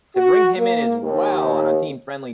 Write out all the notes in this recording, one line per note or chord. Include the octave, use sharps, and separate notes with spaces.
F#4
A#3
D#2